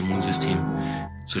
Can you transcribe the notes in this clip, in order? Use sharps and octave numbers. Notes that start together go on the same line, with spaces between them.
F2 C3 D#3 F#5
F2 C3 D#3
G2 D#3 G#5